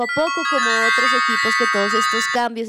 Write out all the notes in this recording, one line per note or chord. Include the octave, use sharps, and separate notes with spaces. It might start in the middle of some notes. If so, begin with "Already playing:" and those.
Already playing: B6
F6
C#6
D#6 G#6
G6 A6
A#6
B6
G6 C7
C7
D#6
C#7
D#6
B6
G6 A#6
B6
G6
D#6
D#6 A#6
A6
G6
A6